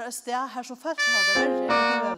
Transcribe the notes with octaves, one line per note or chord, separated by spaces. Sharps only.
D5
C4 F4 G#4
A#3 F#4 D5 D6